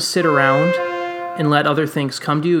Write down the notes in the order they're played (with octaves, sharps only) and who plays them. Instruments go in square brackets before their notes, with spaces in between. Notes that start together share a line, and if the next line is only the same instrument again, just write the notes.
[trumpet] C5
F4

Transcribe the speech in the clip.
to sit around and let other things come to you.